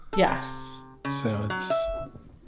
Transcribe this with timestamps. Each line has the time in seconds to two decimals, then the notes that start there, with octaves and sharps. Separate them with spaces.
0.13 A4
0.27 C3
1.05 C#3
1.50 F#3
1.70 E5